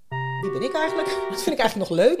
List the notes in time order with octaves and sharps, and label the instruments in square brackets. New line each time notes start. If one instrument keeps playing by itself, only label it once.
[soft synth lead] C3 [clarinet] A#5
[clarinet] F#4 [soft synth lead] G4
[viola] G4 A#4 [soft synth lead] E5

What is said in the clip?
wie ben ik eigenlijk? Dat vind ik eigenlijk nog leuk.